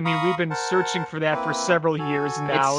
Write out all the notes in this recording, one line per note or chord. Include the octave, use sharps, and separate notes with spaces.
F5 A#5 B5 C#6 D#6
A#4 C5 F#5 A5
A#3 C4 E4 B4
F#4 A4 G#5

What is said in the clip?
mean, we've been searching for that for several years now,